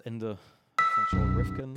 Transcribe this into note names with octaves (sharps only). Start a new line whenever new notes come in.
E6 B6
B1 F#2